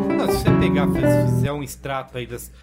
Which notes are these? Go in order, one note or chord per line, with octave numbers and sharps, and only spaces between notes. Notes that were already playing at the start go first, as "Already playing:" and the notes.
Already playing: C#2 C#3 G3
E4
G4
E2 C#3 F#3 E4
E4
E2 B2 G3 D4